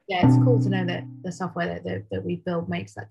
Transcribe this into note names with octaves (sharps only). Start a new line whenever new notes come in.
B2 C4 D4